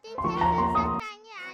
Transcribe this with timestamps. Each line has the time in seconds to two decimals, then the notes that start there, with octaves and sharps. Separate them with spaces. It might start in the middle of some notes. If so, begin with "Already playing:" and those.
0.18 C6
0.24 F3 C#6
0.41 A#5
0.58 A#3 C6
0.75 D#6